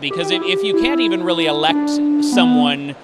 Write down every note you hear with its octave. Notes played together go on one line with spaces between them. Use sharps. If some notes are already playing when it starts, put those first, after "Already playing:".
G4
G4
E4
G4
E4
D4
B3